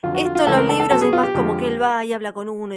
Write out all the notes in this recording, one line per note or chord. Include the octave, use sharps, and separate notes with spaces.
F2 D3 F#3 F4
F#4
F4
F4
C#2 C#3 E3 A3 A4
A#4
A4
A4
B2 F#3 B3 A4
G#4
F4
G4
F2 D3 F3 G#3